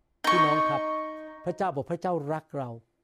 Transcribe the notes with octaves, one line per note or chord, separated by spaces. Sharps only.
D#4 C#6